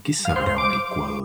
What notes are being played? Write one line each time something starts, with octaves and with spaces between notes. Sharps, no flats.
F5
C5
C5
D6